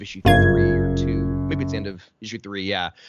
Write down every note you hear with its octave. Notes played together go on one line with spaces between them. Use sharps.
G1 F#2 C#3 F4 G#6